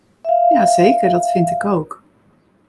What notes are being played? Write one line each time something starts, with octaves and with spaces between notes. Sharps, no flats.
E5 F5